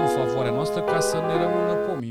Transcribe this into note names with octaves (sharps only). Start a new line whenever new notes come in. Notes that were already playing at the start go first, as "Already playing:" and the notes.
Already playing: B3 F4 G#4
G#3
G4 B4
G#4
G4
G#3 F4 G#4